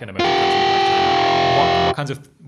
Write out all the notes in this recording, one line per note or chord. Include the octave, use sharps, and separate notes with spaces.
F4 G4